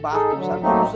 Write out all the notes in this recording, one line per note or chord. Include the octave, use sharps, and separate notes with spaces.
D#4 G#4 A4
D3 F#3
F#3 A3 A#3 C4 D#4